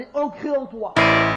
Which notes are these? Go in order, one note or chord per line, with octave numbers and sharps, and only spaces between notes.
A1 E4 A#4 C5 D5 C7 D#7